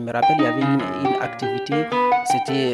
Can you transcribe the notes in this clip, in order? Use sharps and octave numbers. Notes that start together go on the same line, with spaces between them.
G5
D#4
C#3
F#2
G4
A#2
G4
A#3
B3
F#5
G5
A3